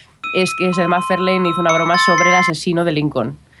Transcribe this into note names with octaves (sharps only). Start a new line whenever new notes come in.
E6 D#7
E6
C6
C6
E6
E6
E6 C#7
C6 A6
C6 C7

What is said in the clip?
es que Seth MacFarlane hizo una broma sobre el asesino de Lincoln.